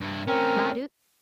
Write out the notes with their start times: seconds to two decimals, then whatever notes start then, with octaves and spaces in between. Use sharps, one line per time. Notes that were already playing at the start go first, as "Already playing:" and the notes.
0.01 G2 E4
0.28 A3 C4 C#4 A#4